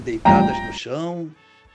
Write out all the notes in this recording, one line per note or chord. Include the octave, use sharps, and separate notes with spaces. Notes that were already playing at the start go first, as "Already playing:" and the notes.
A1 G2 F3 G5 A#5